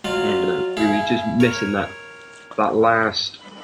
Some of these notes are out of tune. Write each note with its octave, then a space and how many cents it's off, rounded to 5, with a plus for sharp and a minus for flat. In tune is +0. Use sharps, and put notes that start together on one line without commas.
F#3 +0 F4 +0 D#5 -45
E4 +0 G#4 +25 F5 -45
A#4 +0 C#5 -5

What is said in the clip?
Mm. You know, we were just missing that that last